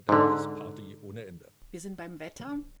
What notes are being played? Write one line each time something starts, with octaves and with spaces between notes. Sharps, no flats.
G#2 D3